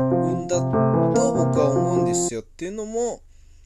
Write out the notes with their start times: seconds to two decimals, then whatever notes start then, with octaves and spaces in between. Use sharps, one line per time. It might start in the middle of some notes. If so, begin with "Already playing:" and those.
Already playing: C3 C4
0.11 F3
0.32 F3
0.53 C3
0.73 C3 A3
0.94 E3
1.14 E3 A#3
1.35 C3
1.55 C3 C4
1.76 F3
1.96 F3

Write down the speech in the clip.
産んだと僕は思うんですよっていうのも、